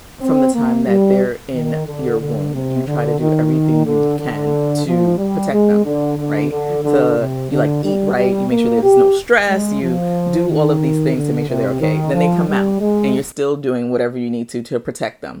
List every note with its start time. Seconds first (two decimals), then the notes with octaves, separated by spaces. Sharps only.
0.21 C4
0.54 A#3
0.87 G3
1.54 D#3
1.87 D3
2.20 D3
2.53 C3
2.87 D3
3.19 D#3
3.86 D3
4.19 D3
4.86 F3
5.18 G3
5.52 G#3
5.85 D3
6.17 D3
6.51 D3
6.84 D3
7.18 C3
7.51 D3
7.84 G3
8.16 G3
8.50 A#3
8.82 G4
9.49 G#3
9.83 F3
10.49 D#3
11.15 D3
11.49 C3
11.81 D#3
12.14 F3
12.48 G3
12.80 G#3